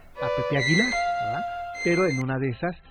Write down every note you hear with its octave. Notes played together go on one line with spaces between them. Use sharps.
B4 D5
B6 C7
F5
C7